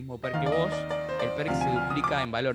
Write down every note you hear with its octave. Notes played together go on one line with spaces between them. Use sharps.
D#5
D#2 D#3 F5
D5
D#5
D5
D5
C5
D5
D2 C3 F3 F5
G#5
F6
D#6
D6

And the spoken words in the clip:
el mismo perk que vos, el perk se duplica en valor.